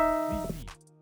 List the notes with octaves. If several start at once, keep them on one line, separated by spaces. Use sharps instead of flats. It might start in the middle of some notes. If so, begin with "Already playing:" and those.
Already playing: D#4 E5